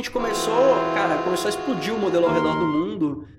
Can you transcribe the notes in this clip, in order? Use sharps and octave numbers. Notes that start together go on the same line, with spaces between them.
E3 G#3 C4 F4 F#4
D#2 A#4 C6